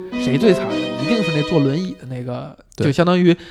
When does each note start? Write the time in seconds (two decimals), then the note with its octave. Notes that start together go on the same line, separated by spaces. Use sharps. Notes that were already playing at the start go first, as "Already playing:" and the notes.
Already playing: F#3
0.12 B3 B4 D#5
0.41 G3 C5 E5
0.69 D#4 B4 D#5
0.98 D#4 B4 D#5